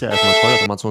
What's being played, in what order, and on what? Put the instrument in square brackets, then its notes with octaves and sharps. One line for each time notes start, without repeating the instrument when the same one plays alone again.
[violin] A4 [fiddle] E5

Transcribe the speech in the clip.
ja erstmal toll, dass Amazon